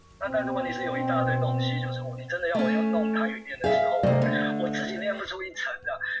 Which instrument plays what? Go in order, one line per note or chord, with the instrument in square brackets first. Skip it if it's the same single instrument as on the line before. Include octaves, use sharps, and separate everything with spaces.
[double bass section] B2 C4
[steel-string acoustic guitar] A3 C#4
[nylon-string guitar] G#4 E5 [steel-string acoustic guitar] F5
[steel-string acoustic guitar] C3 A#3 [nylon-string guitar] A3 D5 D#5
[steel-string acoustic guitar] D3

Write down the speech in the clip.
那但是问题是有一大堆东西，就是我你真的要我用弄台语念的时候，我自己念不出一成的。